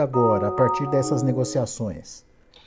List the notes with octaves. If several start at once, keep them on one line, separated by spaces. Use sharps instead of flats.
F#4 C#5 A#5 D#6
F#5
A#5 D#6
F#5
D#4 G#4 C#5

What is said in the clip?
agora, a partir dessas negociações?